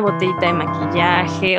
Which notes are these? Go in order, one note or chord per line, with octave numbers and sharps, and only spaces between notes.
E3 C6
E3 C6
G2
D6
G2
E3 C6
G2
G2 C6
E3
E3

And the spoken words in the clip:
botellita de maquillaje.